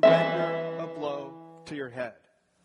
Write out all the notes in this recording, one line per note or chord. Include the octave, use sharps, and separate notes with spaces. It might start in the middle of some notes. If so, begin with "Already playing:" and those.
E3 C#4 E5